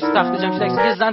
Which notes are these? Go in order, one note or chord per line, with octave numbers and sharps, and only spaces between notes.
D3 D#4 E4 A4 A#4
F3 B3
F#3 D#4
B2 F3 B3
A#4 B4 D5 G#5 A#5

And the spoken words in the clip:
تخت جمشید. یه زن